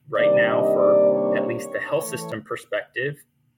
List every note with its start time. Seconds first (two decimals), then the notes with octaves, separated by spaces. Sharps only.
0.16 C3 D#3 G3 A#3 D4 D5
0.46 D#5
0.77 D5
1.08 C#5
1.99 E3 A3